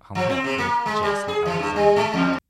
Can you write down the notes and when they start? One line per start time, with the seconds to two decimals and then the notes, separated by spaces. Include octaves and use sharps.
0.15 F3
0.30 C4
0.44 C3
0.58 A#3
0.86 G#3
1.03 G3
1.28 G#4
1.46 E3
1.59 G2
1.76 G3
1.96 G#3
2.13 E2